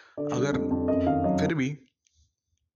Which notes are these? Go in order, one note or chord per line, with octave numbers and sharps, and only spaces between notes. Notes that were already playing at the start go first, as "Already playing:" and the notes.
D3 D5
G3
F2
F2
F#2 D#5
D#3 F5
F#3 D#5